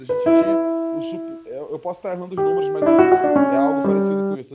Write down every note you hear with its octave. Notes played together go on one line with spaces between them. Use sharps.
B4
E4
E4
G4
D4
E4
F#4
F#4
D4
C#4
G3